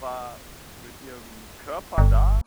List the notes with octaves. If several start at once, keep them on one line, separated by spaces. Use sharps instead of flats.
G1